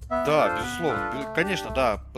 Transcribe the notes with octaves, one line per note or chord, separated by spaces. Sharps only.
B3 E5
D5
D4 F4 A4
C5
B3 B4
D4 F4 A4
A3
D4 G4
A3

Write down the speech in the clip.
Да, безусловно. Конечно, да.